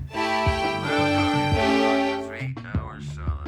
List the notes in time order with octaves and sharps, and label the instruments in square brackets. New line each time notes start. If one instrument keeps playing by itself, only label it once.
[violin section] A3 E4 G4 A5
G5
D4 A4 G5
A3 C#4 G4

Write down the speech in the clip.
The lavatory has been locked for three hours solid.